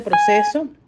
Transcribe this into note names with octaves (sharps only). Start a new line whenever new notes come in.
G#5